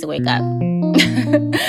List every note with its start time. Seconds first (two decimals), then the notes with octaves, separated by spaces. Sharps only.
0.18 B2
0.39 F4
0.61 F3
0.82 D#4
1.05 A#2
1.27 D4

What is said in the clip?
to wake up? so